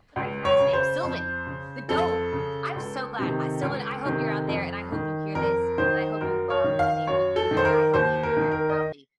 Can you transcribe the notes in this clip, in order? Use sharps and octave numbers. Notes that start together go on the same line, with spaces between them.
C#2
C#5
C#3
C5
F2
C#3
F2 A4
C#3
C#2
C3 D#3
C#2
C3 D#3
F2
D#3
F2 A#4
D#3 C5
F#2 A#4
C#5
D#3
F5
F#2 C#5
A4
D#3
C5
A#4
D#2 C5
A#4
D#3
A#4
D#5